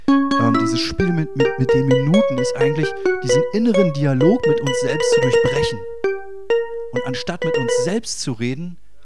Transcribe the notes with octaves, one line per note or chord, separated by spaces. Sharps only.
C#4
C#4
E4
G4
A#4
G4
A#4
B4
C#5
B4
A#4
G4
F#4
B4
C#5
B4
A#4
B4
A#4
B4
A#4
B4
A#4
B4
A#4
G4
A#4
B4
B4
A#4
B4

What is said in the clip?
ähm, dieses Spiel mit, mit, mit den Minuten, ist eigentlich diesen inneren Dialog mit uns selbst zu durchbrechen. Und anstatt mit uns selbst zu reden,